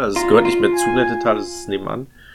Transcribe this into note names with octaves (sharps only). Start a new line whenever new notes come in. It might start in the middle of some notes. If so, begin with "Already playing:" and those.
F4 A#5
F4
G#5